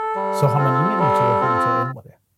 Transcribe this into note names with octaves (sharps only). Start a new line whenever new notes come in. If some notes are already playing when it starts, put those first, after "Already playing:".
Already playing: A4
G3
C4 F4
G3
C4 F4